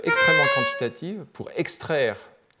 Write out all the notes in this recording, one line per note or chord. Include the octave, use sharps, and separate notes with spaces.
A#4
C5
C#5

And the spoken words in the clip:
extrêmement quantitative pour extraire